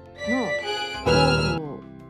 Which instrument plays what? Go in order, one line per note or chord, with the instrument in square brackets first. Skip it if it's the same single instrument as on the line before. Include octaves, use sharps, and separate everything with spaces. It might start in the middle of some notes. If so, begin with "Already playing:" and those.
[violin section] D5 B6
G#4 F#6 D7
[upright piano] D#1 B4 [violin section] G#5 E6 F6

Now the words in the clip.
の候補